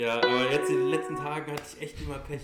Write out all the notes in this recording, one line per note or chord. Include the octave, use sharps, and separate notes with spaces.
F#4 B4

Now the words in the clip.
Ja, aber jetzt in den letzten Tagen hatte ich echt immer Pech.